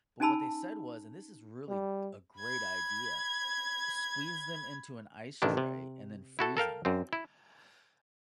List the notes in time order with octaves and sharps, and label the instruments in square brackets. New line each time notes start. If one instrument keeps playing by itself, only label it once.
[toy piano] C#4 D#4 G#5 A5 B5 E6
[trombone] G3
[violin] B5 G#6
[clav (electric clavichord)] A1 C3 D#3 D4 E4
C3
E4 F#4 A4
A4 A#4 F5 G5
F#2 C4
E4